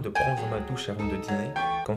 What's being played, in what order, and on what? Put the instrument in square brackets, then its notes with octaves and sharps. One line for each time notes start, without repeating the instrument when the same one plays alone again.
[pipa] G5 G#5
[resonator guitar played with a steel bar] F#3 [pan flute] G#4
[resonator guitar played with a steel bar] D#4 A4 [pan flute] A5
[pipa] F#3 [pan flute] C#5
[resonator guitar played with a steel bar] E3 A3 [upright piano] G5 [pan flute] C#6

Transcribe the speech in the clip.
de prendre ma douche avant de dîner quand